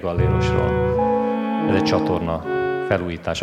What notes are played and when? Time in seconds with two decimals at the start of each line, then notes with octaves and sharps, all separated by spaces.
0.17 D#2 A2 C3 F#3 B4
0.98 A3 C#4 C5 G#5
1.60 D#3
2.44 C#3 F#4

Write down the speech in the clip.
Gallérosról. Ez egy csatorna felújítás.